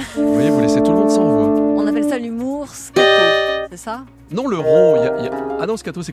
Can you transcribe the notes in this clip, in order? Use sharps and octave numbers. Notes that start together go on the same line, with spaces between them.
A3 D4
G4 D5 D#5
D#3
F5
C3
C#3
F5